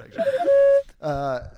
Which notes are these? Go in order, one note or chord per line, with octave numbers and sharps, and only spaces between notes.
E5
C#5
C5
F5
C#5